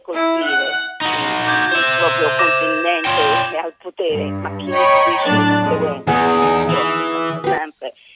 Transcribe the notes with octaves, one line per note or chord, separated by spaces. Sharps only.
E4
F#5
D#4 F#4
D6 G6 G#6
C5 E5
D6 A#6 E7
F4 C#5 G5
G2
C#5 D#5 G5 A#5 B5 C#6
A2 F#3 D4 A5 F#6 A6
F2 G#3
E2 B3 G#4 F#5 G#5
D#4
E3
G4 B4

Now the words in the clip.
colpire il, il proprio contendente al potere, ma chi ne subisce le conseguenze, come purtroppo capita sempre,